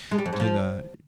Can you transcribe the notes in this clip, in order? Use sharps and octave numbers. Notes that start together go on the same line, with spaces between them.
G#3
G3
F2
G#2
F3